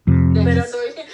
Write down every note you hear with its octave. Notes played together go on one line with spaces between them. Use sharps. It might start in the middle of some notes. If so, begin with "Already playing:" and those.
F2 C3